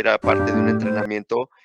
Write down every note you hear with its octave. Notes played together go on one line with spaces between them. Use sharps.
G2 G4
G2
A2
A2
A2 C5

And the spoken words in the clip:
era parte de un entrenamiento